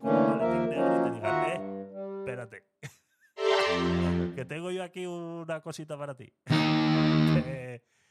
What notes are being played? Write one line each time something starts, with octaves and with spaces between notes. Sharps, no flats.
D3 E3 A3 A#3 C#4
D#2 F3 A#3 A#4 E5
F3 F#3 A#3 C#4 D#4
D#2 F4 F#4 E5 F#5 A#5
G2
G3
G4 A4 D5 E5 A#5 C6
F2
D#2 D#4